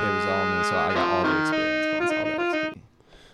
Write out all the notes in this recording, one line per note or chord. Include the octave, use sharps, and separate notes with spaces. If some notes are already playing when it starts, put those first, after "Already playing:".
Already playing: G#3
G#3
C3 F3
C3 D#3
D#4
F4
D#4
D#4
F4
D#4